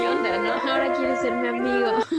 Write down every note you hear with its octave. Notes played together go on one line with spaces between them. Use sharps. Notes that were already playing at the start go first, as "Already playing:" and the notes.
Already playing: F4
A4 B4
A#4 C5
E4 C5 D5
E5
F4 C#5 D#5
C#5 D#5
G4
A4